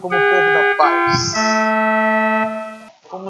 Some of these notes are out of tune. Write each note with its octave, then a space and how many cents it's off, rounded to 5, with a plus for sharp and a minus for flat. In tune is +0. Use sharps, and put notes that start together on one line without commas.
G#4 -40 F#5 +15
F4 -35 G5 +0 C#6 +0
A3 +0 E5 -25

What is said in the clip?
como o povo da paz como